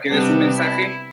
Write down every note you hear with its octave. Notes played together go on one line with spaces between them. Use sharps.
C3 G3 B3 D4
E4